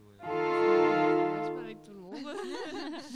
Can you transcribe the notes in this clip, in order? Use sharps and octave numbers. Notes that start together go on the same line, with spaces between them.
D#3 F4 A4